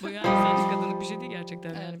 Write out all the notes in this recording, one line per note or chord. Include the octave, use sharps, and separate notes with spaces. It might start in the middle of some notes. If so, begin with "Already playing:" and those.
F3 G3 D#5